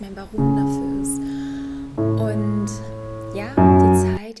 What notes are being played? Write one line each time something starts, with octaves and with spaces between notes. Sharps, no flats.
C#3
A2
F#2